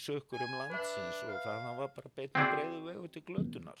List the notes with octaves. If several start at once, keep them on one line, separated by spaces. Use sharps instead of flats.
G#5
D4 B4 E5
F5
C4 E4 F#4 G#4 C5 D5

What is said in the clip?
sökur um landsins og þannig var bara beinn og breiðu vegu til glötunar